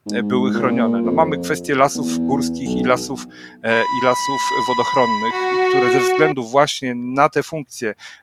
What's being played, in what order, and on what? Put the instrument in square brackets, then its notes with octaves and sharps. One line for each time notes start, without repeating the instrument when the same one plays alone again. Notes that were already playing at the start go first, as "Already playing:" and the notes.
[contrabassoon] G#2
A#2
F2
E2
B1
[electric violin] B5
F#4